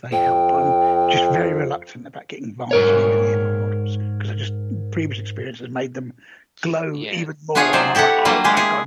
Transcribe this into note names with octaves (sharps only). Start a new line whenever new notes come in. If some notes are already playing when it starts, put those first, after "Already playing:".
F2 G5
G#2 A#4 C#5
B3 D4 E4 F4 G#4 C#5
C3 F#3 C5 D5
E4 G4 A4 C#5 F#5
F#3 G3 A#3 D4 F4
G#3 G4 G#4
E4 G#4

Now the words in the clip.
they help. But I'm just very reluctant about getting varnish anywhere near my models because I just previous experience has made them glow Yeah. even more, and I'm like, oh my god,